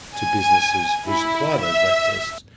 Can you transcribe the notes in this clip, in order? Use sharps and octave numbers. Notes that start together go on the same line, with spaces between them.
G#5
E4
E5